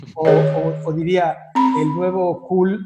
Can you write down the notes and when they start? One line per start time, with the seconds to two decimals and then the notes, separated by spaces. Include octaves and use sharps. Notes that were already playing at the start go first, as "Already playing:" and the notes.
0.25 D#3 G#4 C#5 D#5
1.55 C4 A#5 B5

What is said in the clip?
o, o diría, el nuevo cool